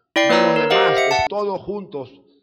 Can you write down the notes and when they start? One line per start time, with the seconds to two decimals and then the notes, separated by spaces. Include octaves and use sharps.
0.16 E4 D5 G5 C7
0.29 A#3 B4 C#5 A#5 E6
0.56 A#4
0.70 G4 C5 D#5 F5 F#5
0.97 E5 C#7
1.11 F#5 A5